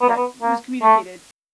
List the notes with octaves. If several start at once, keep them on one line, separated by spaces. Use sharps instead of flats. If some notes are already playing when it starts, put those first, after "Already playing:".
B3
A#3
B3
A#3
A3